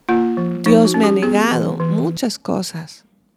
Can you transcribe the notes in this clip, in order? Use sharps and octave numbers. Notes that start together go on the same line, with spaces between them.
A#3 F4
F3
F3 D#4
F#4
C#4
G4
B3 G#4
E3
E3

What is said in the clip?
Dios me ha negado muchas cosas,